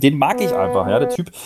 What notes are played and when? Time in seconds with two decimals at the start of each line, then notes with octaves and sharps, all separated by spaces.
0.33 B3
0.84 B3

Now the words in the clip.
Den mag ich einfach. Ja, der Typ,